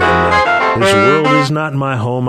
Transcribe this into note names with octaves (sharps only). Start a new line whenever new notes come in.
D#3 G#3 E4 F#4 C5 D#5
G#4 C5
F2 D#3 E5 F5
B2 G3 A3 C4
G3
C4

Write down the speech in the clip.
And uh, this world is not my home.